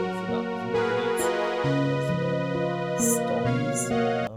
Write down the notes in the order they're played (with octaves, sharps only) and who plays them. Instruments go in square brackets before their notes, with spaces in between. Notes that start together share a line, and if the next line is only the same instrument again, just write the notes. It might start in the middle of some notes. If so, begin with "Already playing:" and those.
Already playing: [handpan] F#3 [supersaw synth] F#4 A#4
[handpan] A#3
[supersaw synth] G#4 B4 [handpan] A#4
[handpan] F4 [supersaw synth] B4 D#5
[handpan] C#3 [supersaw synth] B4 D#5
[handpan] F3
F4
A#3
[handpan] B2 [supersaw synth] C#5 F5
[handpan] A#3 [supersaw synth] D#5 F#5